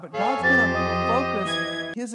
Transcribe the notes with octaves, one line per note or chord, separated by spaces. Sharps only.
A4 C#5 F5 G#5
F2 G4 C5 A6
D#5
E3 G#6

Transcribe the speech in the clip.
but God's going to focus his